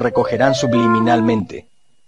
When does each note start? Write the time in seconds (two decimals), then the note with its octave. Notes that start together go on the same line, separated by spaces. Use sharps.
0.11 C5
0.27 D5
0.42 E5
0.57 D5
0.73 F4
0.99 F4
1.03 E4